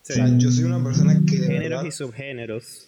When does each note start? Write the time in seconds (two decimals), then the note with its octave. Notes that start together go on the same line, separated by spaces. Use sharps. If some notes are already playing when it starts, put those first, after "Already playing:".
0.15 B2 G#3 B3
0.93 C3 D#3 F#3